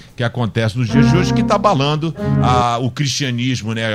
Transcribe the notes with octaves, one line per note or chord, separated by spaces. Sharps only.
C2 C3 A#3
F2 C#3 G#3